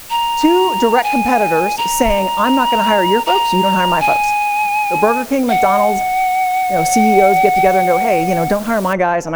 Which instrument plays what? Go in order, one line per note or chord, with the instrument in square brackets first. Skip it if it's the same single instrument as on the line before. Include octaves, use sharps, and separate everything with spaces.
[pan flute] A#5
G#5
A#5
A#5
G#5
F#5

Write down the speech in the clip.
two direct competitors saying, I'm not going to hire your folks, you don't hire my folks. So Burger King, McDonald's, you know, CEOs get together and go, hey, you know, don't hire my guys and